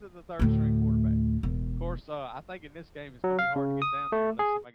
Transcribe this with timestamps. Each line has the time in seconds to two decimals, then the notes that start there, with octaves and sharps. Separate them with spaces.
0.39 D2 A2
1.43 E1
3.24 F#3
3.39 F5
3.56 C#3
3.82 D#6
4.12 A3
4.39 G#4